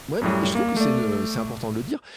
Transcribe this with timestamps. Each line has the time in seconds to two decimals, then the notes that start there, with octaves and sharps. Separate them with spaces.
0.21 F#2 A2 G3
0.55 A#3
0.77 A3 D5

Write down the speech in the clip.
Ouais, mais je trouve que c'est c'est important de le dire.